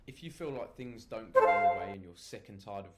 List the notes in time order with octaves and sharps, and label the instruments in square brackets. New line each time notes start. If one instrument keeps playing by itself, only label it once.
[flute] C5
A4
F5